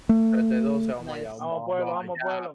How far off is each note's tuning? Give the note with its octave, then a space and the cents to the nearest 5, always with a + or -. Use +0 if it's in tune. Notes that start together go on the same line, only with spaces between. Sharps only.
A3 +30